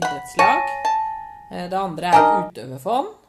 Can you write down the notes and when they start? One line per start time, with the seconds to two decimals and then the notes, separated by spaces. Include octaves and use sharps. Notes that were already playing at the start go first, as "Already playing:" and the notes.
0.02 F#5 B5
0.39 C#5 G#5 A5 A#6 D#7
0.85 A5
2.12 D#3 D4 D#5 G#5 A#5 F6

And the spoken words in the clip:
idrettslag. Eh, Det andre er utøverfond.